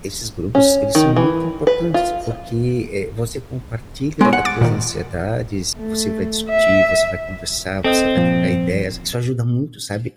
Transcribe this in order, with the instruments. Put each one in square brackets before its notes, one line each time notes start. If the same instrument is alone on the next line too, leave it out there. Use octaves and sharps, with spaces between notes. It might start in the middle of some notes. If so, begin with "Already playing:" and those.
[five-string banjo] C#4
D#3
E3
B4
F4
[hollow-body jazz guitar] A2 G#3 [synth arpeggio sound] B3
[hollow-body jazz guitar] F#5
[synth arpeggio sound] D6 A6 D7
A#2 D#3
[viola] A3
E5
[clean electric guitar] C4 [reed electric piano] A4 D#5 G6
[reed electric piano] G2 A#2 F3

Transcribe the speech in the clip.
Esses grupos, eles são muito importantes, porque é, você compartilha as tuas ansiedades, você vai discutir, você vai conversar, você vai trocar ideias. Isso ajuda muito, sabe?